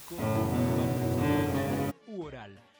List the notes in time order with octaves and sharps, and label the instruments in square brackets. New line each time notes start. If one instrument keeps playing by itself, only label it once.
[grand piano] F#1 [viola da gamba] A2
[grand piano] F#2 E3
[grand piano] F#1 [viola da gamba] B2
[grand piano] F#2 E3
G#1
F#2 E3
[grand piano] G#1 [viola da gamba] D3
[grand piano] F#2 E3
[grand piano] G#2 [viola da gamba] C#3
[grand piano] G#3 B3 F#4 B4